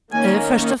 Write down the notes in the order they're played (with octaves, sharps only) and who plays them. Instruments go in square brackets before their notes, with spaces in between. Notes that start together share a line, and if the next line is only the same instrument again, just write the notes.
[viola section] D#3 A#3 C#4 G#5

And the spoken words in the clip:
Eh, først og